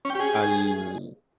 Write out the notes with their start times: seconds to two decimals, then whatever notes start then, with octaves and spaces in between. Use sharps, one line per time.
0.05 C#4
0.10 G5
0.15 G4
0.20 G#4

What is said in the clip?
al,